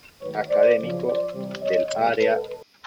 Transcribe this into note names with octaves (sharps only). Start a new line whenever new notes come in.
G#2 D#3 F#3 A3 B4 C#5
C5 D5
F#2 C#3 F3
C5 D5
C3 E3 G3
C#5 D#5
E2 B2 G#3
A4 B4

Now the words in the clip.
académico del área,